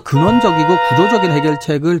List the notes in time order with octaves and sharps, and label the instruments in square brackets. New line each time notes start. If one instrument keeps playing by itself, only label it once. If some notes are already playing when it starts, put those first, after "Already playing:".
[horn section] B4 F5 A#5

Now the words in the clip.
근원적이고 구조적인 해결책을